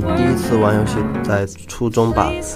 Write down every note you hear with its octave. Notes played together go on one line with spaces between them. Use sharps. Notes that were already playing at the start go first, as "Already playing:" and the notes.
Already playing: F3
F#2 F4
A2 F#3
A2 C4
A2 F#3
C#2
A2 C#3
A#2 F#3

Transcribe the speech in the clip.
第一次玩游戏在初中吧，